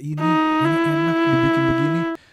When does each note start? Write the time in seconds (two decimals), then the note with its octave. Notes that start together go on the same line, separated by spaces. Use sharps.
0.20 D#4
0.64 E4